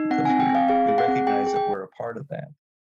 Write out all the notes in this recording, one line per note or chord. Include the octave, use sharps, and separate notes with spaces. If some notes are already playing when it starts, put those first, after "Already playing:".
Already playing: D#4
C4 F#5
C4 G#5
G5
C4
F5
G#4 F5
G#4
F#5
C4
G#4 G5
G#4
G5